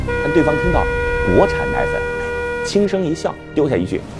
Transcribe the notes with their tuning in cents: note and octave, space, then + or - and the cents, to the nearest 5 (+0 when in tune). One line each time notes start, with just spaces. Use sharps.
B4 -45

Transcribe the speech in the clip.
但对方听到。国产奶粉，轻声一笑，丢下一句